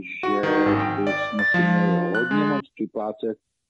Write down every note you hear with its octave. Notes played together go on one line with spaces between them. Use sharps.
F#4
D#3
G#1
G5
D5
A6
F3
F#6
G#3